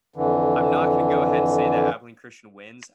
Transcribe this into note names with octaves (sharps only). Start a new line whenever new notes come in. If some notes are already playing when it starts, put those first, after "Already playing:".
F2 D3 E3